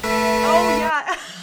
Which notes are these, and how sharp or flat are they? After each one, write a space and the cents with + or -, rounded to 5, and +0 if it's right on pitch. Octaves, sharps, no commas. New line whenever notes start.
A3 +0 B4 -25 E5 +15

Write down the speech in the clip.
trauma? Oh yeah.